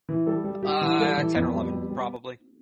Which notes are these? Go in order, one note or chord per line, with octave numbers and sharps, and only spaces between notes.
E3
G3 A4
G3
G3 G4
E3
G3 A4
E3
F2 B3
G3
G3
G3